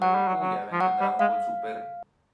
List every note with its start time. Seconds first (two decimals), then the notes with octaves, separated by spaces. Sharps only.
0.02 F#3 F#5
0.15 G3
0.28 F#3
0.42 F#3
0.72 F3
0.80 F#3 F#5
1.01 G3
1.19 G#3 F5